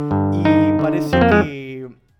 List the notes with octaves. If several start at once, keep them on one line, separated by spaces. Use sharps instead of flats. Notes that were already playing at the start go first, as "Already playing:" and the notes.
Already playing: D3
G2
D3 D#4
D3
F2 C4
A#3
G#3